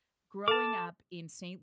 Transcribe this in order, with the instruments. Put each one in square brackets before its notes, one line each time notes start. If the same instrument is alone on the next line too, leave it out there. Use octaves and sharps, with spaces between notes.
[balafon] A4 [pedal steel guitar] A5 D6